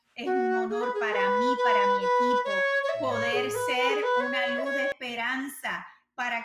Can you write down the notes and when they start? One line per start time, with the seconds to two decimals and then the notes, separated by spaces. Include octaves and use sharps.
0.25 F#4
0.70 G#4
0.81 B4
0.94 G#4
1.13 B4
1.57 B4
2.01 B4
2.45 C#5
2.83 C#5
2.89 E5
3.10 C#5
3.33 G#4
3.55 B4
3.76 B4
3.89 G#4
4.03 B4
4.21 C#5
4.58 E5
4.64 C#5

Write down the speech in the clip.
Es un honor para mí, para mi equipo, poder ser una luz de esperanza para